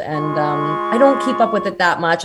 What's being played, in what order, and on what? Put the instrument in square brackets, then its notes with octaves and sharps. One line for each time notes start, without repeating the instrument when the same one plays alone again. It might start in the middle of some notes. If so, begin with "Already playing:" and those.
[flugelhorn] G#3 [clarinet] F4 [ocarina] C#6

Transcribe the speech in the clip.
And um i don't keep up with it that much.